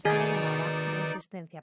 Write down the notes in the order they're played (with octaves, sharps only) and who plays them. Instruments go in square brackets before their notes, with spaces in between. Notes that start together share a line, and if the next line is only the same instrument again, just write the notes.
[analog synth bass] D#3 [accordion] D#4 D5 [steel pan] G#4 [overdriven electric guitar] B4 D#5